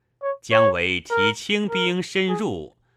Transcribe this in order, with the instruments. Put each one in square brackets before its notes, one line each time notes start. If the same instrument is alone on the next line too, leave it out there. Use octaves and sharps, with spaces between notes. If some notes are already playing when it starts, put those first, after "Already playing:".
[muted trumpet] C#5
C#5
A#4
A#4
G#4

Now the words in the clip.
：“姜维提轻兵深入，